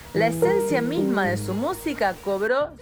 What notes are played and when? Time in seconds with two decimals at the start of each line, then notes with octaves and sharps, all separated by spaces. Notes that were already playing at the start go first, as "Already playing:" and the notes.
0.15 E3
0.42 G3 A#4
0.70 E3
0.97 G3
1.24 G#2